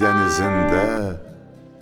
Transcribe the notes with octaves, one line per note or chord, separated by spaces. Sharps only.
G4
D4